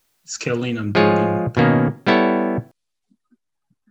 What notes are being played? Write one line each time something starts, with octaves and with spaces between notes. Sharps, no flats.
F3 G#3 F4 G#4 C#5
B2 D#3 A#3 C#4
G3 B3 E4 A4 C#5